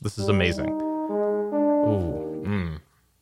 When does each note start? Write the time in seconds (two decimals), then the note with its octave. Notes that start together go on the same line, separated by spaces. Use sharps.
0.20 G3
0.56 D#4
1.09 G#3
1.52 D4
2.07 D#2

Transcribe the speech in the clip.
This is amazing. Ooh, mm,